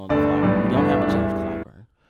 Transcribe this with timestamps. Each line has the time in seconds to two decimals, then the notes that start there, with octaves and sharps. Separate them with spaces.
0.09 G1 G2 D3 A3 D4 D5
0.42 B1 A2 G3 B3 D5
0.75 A1 G2 E3 A3 D4
0.88 E5
1.01 D5
1.08 E2 E3 G3
1.15 E5